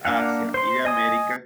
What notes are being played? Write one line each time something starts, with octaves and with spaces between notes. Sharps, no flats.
A#3 D4 F5 F#5
C5 C6
D#5 G#5 D#6